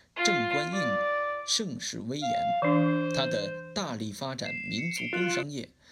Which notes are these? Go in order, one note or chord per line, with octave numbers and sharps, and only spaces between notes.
F4
D5
F5
E3 D4 C5
C7 E7
C#7
D7 F7 G7
F4 F#6 D7 F#7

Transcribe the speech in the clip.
郑观应盛世威严。他的大力发展民族工商业，